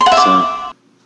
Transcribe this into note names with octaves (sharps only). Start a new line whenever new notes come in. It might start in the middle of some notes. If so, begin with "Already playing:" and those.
C6
F#5
E5
D6